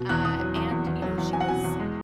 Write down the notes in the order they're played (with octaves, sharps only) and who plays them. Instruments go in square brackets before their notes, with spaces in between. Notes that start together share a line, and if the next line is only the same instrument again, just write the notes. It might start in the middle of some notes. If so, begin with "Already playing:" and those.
Already playing: [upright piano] B2
E2 F#6
E2 D#6
F#3
E2
E2
E2
F#3
E2
E2 G#5
F#5
B2 G#5
E2
G#3